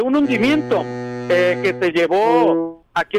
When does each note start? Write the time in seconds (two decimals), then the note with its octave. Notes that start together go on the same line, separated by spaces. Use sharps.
0.23 B2
2.24 E3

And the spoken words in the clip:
un hundimiento eh, que se llevó aquí